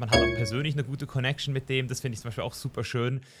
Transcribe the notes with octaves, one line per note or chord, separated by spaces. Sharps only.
C#2 A#2 E4 C#5 G#6 C#7